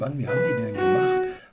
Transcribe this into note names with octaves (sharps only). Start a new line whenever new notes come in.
B4
F#4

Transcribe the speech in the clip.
wann, wie haben die denn gemacht?